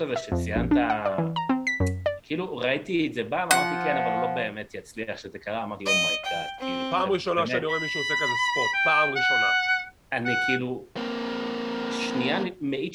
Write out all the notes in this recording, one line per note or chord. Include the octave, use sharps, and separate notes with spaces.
E5
F2
A#1
D4
F#5
D5
E3
A#5
C4
B6
F#2
D5
F3 F#5
D#5
G5
C4
B5
G5
F#5
F#5
A#3 C4